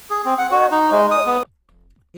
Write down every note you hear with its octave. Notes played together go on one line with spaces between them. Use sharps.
G#4
C4
F#5
F#4
D#4
G#3
D#6
B3